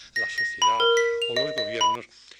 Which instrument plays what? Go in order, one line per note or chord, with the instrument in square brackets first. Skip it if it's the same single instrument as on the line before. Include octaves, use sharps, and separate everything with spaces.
[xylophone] A#6
A#6
B5
A#4
B6
F7
D#5
D#5
B5